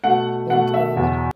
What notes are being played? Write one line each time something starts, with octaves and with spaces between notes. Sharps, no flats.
B2 A3 F#5
B2 A3 F#5
E5
E2 B2 F#3